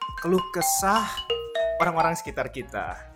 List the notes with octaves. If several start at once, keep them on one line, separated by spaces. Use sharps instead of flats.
C6
G6
C6
G5
C6
F#7
A#4
E5
C7
A5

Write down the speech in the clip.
keluh kesah orang-orang sekitar kita.